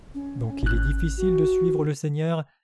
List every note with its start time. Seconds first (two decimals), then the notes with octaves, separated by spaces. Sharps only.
0.14 C#4
0.63 G#1 F#6
1.18 F#4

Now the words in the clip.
Donc il est difficile de suivre le Seigneur